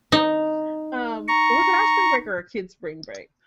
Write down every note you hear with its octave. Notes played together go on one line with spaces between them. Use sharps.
D#4
A#5 C#6